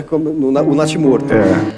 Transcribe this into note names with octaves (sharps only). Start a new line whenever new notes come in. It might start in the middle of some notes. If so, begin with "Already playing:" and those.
D#3
D#3
C#3
A2
G#2
A2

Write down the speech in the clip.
Como no, o Natimorto. É.